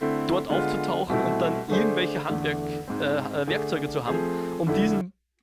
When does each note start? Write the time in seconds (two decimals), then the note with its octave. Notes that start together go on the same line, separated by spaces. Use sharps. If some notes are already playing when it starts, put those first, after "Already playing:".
Already playing: D3 A3 C4 E4
0.49 D3 G#3 B3 F4
1.09 C2 B2 A3 C4 E4
1.68 D3 A3 D4 G#4 C5
2.28 E2 D3 A3
2.87 G#2 G#3 C4
3.47 D3 A3 D4 G#4
4.07 F3 A3 C4 G#4
4.67 F2 D3 A3 E4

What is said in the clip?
dort aufzutauchen und dann irgendwelche Handwerk, äh, äh, Werkzeuge zu haben, um diesen